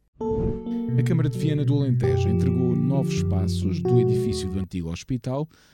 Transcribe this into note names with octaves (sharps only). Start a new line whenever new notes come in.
A#3 A4
F#3
A#3
B2
B2
F#3
B2
B2
F#2 G4
F3
F3
D3
F3
F#2
F3
F3
B2 F#4
G#3
E2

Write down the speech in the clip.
A Câmara de Viena do Alentejo entregou novos espaços do edifício do antigo hospital